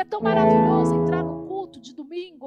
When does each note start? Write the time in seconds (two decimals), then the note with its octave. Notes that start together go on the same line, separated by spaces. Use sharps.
0.21 E2 C#3 E3 A3